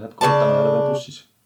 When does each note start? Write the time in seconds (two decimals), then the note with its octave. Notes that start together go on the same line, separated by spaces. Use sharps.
0.21 C#3 G#3 D4 A5